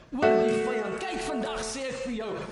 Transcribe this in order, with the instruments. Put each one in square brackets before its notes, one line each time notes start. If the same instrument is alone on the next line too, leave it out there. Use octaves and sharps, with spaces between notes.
[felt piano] A3 F#4 E5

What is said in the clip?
oor die vyand. Kyk, vandag sê ek vir jou,